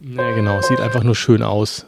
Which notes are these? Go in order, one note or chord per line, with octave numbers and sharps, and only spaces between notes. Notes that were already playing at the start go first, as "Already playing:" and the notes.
C5
C5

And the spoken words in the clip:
Ja, genau. Es sieht einfach nur schön aus.